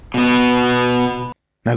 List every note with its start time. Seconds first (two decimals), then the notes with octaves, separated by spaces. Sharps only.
0.14 B2 B3